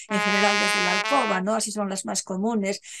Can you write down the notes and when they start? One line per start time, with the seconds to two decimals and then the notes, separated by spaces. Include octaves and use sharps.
0.12 G#3
1.04 A3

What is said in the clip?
en general desde la alcoba, ¿no? Así son las más comunes.